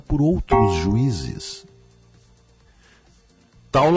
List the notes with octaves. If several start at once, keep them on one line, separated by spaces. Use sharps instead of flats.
G4 F5 G5 A#5 C#6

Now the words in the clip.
por outros juízes. Tal